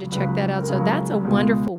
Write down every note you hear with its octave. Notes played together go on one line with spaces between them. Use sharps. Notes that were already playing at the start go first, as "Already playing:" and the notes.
Already playing: C#2 C#3 F#3
C#2 C#3 F#3 B4
A#4
C#2 C#3 F#3 G#4
C#2 B2 G#3 B3